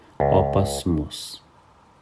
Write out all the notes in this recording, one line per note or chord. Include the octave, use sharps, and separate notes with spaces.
C#2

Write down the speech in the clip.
o pas mus.